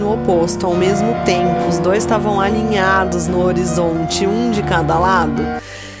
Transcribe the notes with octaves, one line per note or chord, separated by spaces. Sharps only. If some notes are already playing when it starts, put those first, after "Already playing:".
Already playing: D#2 D3 F3 B4
G#2 F3
F2 D3 F3 D#5
F5
D#5
D#2 D3 F3 F5
F5
D5
B4
F#2 F3
D#2 D3 F3
D#2 D3 F3 A#4
F4
F5
D#2 D#3 D#5
D#2 D3 F3
F2 F3 D#5
F5
F2 F3 F5
D2 D3 F3
D#2 D#3
D#3 F#5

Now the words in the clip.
no oposto, ao mesmo tempo. Os dois estavam alinhados no horizonte, um de cada lado